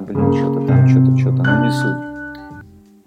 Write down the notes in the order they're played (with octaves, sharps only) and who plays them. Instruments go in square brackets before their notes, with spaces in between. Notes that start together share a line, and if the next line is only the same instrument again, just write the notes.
[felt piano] C#3 A#3
[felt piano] G#1 [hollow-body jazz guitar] C3
[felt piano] D4 F#6